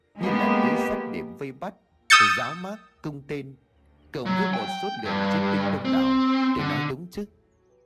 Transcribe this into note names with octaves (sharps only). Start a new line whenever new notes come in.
G#3 A#3 B3 G4
D#6 E6 G6 A6 C#7
F#3
G5
G2
C4
D3